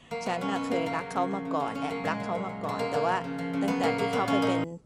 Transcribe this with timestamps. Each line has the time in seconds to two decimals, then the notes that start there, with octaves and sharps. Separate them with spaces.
0.11 F#3 A#3
0.25 B2 B3
0.41 F#3 C#4
0.56 B2 B3
0.70 F#3 A#3
0.85 C#3 A#3
1.01 F#3
1.16 C#3
1.31 F3
1.45 C#3
1.60 F3 C#4
1.75 C#3 C#4
1.90 F#3 A#3
2.04 A#2 G#3
2.20 F#3
2.35 A#2
2.49 F#3
2.64 B2 G#3
2.79 F#3 A#3
2.93 B2 A#3
3.09 F3
3.24 C#3
3.38 F3
3.53 C#3
3.68 F#3 B3
3.83 A#2 A#3
3.98 F#3 A#3
4.13 A#2 B3
4.28 F3 C#4
4.42 A#2 D#4